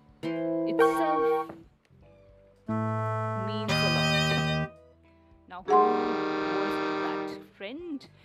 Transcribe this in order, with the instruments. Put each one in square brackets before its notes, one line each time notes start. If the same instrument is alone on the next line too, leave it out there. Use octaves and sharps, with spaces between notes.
[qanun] E3 E4 C5
[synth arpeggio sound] A#4 G5 C#6
[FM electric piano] A2 [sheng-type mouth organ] A3
[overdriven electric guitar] D#2 [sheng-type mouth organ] G4 [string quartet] D#5
[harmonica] D#3 G3 [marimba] G#4 F#5 C6